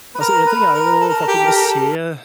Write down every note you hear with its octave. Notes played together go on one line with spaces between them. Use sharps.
B4
A#4
B4
A#4
A4
A#4
A4
G4
A#4
A4